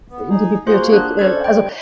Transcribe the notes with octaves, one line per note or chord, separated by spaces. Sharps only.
B3
D#4 G#4
A#3 F4 F#4 G#4 C5 C6
D4 F#6
C#4 A4 C5 D5 G#6
G2 D#5 G5